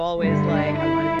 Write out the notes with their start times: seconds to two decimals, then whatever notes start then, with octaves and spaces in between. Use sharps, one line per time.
0.19 G2 D3 G3 A3
0.49 D4
0.78 E4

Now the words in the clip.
always like, I want to be